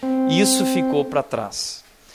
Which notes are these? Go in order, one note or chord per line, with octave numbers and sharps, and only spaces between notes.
C4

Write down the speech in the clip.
isso ficou para trás.